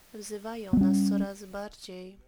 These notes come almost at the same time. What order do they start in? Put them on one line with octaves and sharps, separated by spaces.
B3 G3 C#4